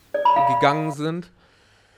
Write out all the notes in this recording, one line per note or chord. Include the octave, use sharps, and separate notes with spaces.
D5
B5
F5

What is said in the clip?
gegangen sind.